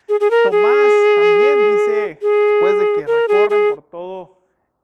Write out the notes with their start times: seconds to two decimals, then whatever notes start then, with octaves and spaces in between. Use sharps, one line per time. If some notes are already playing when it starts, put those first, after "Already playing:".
0.09 G#4
0.20 G#4
0.31 A#4
0.51 G#4
2.22 G#4
3.07 A#4
3.28 G#4
3.50 G#4